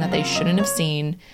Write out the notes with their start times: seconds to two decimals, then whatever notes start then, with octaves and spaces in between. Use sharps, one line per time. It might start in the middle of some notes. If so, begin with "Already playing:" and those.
Already playing: C#3 F#3 C4 F4 A#4
0.12 F5
0.35 D#5
0.59 C#5